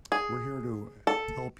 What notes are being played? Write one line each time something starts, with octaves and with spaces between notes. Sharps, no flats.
G#4
A4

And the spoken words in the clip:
we're here to help